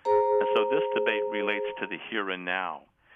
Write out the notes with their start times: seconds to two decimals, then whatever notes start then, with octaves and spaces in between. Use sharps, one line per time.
0.05 G#4 C5 A#5